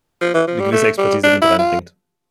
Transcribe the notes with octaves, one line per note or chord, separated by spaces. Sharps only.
F3
E3
F3
G3
A3
G3
D4
E4
F4